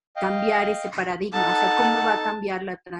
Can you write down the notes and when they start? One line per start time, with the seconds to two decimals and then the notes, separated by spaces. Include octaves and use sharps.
0.16 D#5 F5 G5
1.33 D#4 A4 F#5 A5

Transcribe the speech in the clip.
cambiar ese paradigma, o sea, cómo va a cambiar la,